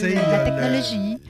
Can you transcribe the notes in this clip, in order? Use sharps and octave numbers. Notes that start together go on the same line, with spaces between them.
E4 D#5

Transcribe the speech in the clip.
de il y la a le- technologie.